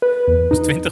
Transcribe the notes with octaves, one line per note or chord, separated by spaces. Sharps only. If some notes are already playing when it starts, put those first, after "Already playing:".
B4
E2
D#4